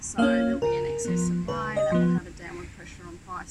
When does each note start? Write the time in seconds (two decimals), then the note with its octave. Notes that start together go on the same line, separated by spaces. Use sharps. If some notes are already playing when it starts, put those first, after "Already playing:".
0.18 A#3 C#4 F5
0.62 C#3 A#4
1.05 F3 B3
1.48 C#3 B4
1.77 D#5
1.92 F3 B3